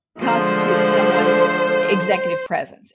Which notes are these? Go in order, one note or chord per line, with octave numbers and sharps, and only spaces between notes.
D3 F3 G#3 C5